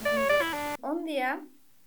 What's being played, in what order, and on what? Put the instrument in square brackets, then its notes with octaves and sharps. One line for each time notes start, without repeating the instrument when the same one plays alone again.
[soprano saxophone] D5
C#5
D5
E4
D4